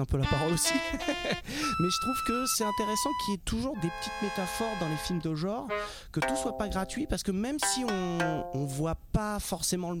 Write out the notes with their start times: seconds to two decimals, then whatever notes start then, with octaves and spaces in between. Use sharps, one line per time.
0.23 D4
0.64 E4
0.99 F4
1.62 E6
2.61 B5
3.75 A3 C5 G#5
5.69 G#3
6.22 C3
7.62 G3
7.88 F#4
8.20 F3